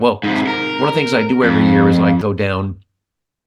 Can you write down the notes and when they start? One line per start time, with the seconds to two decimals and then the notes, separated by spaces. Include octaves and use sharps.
0.24 G#2 C3
0.47 A#4
1.44 F2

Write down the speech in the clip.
Well, one of the things I do every year is I go down